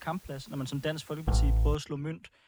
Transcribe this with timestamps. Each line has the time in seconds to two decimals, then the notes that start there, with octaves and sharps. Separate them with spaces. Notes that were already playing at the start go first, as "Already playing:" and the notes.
1.28 A1